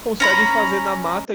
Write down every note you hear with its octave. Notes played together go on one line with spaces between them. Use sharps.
C#4 A#5 B5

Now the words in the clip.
conseguem fazer na mata